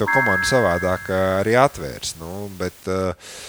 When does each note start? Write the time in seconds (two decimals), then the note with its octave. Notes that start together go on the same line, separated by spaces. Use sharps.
0.06 A#5 C#6 E6 G6 G#6 C7